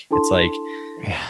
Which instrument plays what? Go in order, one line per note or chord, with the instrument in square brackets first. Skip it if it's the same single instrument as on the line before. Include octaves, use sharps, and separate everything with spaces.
[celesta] D4 E4 A4 A5 C6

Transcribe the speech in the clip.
It's like yeah.